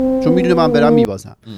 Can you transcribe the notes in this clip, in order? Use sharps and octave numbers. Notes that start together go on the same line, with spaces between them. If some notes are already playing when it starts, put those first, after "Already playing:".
Already playing: C4
B3
A#3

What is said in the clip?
چون می‌دونه من برم میبازم.